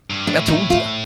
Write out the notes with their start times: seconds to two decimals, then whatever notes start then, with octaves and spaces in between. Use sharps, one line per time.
0.10 G2
0.26 A2 D4
0.48 D#4
0.70 F4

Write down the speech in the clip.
Jag tror inte det.